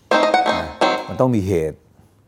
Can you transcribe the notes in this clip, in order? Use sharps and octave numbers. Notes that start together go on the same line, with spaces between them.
A3 C4 D#4 C5
D#5
F#5
A3 C4 D#4
D#3 F#3 C4